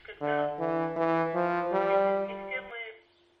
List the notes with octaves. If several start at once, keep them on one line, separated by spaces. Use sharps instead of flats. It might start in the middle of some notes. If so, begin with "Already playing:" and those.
D3
E3
E3
F3
G3